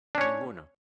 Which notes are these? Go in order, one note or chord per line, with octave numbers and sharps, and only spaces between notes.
C#4 D4 C#5